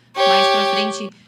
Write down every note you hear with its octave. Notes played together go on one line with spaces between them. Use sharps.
G4 C#5